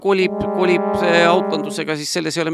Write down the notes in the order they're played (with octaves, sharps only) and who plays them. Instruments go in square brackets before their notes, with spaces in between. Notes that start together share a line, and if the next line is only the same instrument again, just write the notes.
[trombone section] G3 G#3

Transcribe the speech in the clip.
kolib, kolib see autondusega, siis selles ei ole